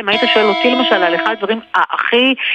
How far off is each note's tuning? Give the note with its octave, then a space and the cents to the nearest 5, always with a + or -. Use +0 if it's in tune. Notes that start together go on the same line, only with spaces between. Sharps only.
E4 +0 F5 +30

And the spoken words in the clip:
אם היית שואל אותי למשל על אחד הדברים הכי